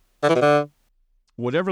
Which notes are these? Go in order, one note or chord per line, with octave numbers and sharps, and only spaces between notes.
D3
E3
B2
D3